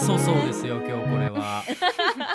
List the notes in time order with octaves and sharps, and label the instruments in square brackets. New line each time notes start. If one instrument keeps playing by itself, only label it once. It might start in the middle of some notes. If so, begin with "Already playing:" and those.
Already playing: [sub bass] C#3 [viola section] F3 G#3 D#4 A#4
[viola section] B3 D#4 G#4 D#5
[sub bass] C#3